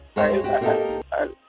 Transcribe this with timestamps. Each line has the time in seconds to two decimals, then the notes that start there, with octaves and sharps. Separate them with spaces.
0.16 G2 G#3 C5 C#5
0.44 F#4 G4
0.61 A#3 B3 D#4 G4 A4 A#4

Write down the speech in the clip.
a él, a, a, a